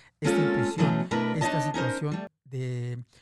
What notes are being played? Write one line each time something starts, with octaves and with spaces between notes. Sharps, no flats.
G#3 A#3 C4 C#4 F4 A4
B2 E3 F#3 A3 C#4
B2 A3 D4 E4 A#4 B4
D4 D#4 A#4 C#5 D#5 A5
C#4 D#4 A#4 C5
G3 A3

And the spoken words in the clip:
esta intuición, esta situación de,